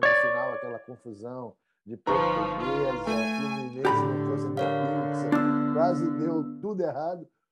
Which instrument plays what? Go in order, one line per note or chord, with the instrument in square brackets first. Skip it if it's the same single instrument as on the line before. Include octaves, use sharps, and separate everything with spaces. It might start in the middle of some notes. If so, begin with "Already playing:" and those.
[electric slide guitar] C#5 D5
[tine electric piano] G1 D#4 [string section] F3 [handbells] B4 C#6 [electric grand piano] A#5
[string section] F4
[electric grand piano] A3 [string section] G#5
[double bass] A2 D3 [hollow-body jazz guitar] G4 A#5 B5
[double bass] D3 [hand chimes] A#4 C#5 F5
[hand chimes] B3 E6 [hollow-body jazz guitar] D4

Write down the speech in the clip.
No final, aquela confusão de portuguesa, Fluminense não trouxe a minha pizza, quase deu tudo errado.